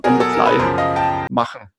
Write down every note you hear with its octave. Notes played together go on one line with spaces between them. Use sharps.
B2 F#3 G#4 A#4
A4
A#4
B4
F#2 C#3 F3 A#4 C5
D#5 F5
G5 A5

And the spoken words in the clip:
on the fly machen.